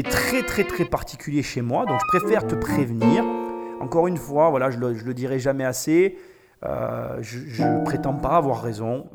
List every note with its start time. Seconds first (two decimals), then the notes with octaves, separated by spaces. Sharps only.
0.06 B3 C#4
0.28 F4
1.86 D#5 G5 B5
2.02 D#6
2.22 G3 E4 F4 G#4
2.40 A2 A#3 A4
2.67 A2 F#3 G#3 D4
3.00 A#3 F4 A4 C5 C#5
7.58 E3 D4 D#4 A#4 F5 F#5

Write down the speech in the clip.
est très très très particulier chez moi. Donc je préfère te prévenir. Encore une fois, voilà, je le, le dirai jamais assez. Euh, je, ne prétends pas avoir raison.